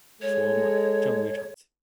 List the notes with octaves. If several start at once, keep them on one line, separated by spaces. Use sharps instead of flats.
G#3 A4 C#5